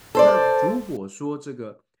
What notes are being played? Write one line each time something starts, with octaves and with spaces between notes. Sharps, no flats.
A4 C5 D5